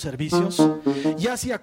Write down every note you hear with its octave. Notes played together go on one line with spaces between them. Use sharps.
F3
D#3
C#3
D#3